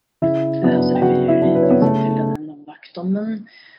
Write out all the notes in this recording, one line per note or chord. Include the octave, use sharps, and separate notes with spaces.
C#3 E4 E5
F#3 B3 D4
G5
C#3 F#4 F#5
E4 E5
F#3 B3 D4
B4
C#5
B3 B4
C#3 A3 A4